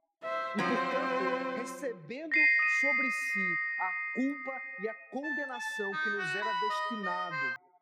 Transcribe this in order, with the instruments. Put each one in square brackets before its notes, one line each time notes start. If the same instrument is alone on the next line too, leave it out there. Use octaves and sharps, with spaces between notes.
[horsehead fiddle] C5 E5
[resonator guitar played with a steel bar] F3 F#3 [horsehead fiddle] C4 C5
[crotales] A#6 C7 D#7
D#6 D#7
[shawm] A5
A5
D#4
F#4
B5
D#5
D#5
C5